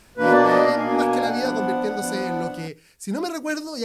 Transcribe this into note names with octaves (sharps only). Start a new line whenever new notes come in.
B2 A#3 D4 B4
D5
D#5
F5
B2 A#3 D4 G#5
G#5
F#5
F3 B3 D4
F3 B3 D4